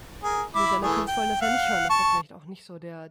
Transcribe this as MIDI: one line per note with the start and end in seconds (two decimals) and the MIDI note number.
0.23 0.43 68
0.23 0.43 70
0.55 0.76 64
0.55 0.76 83
0.55 0.76 86
0.82 1.03 52
0.82 1.03 57
0.82 1.03 68
1.08 1.41 79
1.42 1.86 77
1.42 1.86 78
1.90 2.18 81
1.90 2.18 85